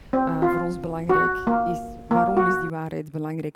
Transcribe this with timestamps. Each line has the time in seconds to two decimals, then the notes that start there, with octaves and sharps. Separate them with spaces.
0.13 C4
0.42 F4
1.09 F#4
1.47 A#3
2.11 A#3
2.37 F#4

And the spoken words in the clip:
uh, voor ons belangrijk is? Waarom is die waarheid belangrijk?